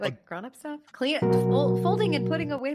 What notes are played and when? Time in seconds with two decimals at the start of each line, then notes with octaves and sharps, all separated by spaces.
1.22 B2 F#3 F#4 A#4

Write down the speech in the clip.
like grown up stuff. Clean, folding and putting away